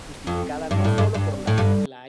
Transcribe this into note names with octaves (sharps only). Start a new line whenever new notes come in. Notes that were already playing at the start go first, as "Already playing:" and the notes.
F2
G2
A2
G2
G2
A2
G2